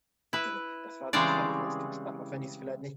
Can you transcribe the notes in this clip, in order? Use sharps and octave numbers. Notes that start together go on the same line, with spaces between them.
E4 B4
C#3 E3 G3 G#3 C4 D5